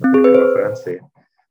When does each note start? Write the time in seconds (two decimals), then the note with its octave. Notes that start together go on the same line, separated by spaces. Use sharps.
0.04 C4
0.14 G#4
0.24 B4
0.34 C5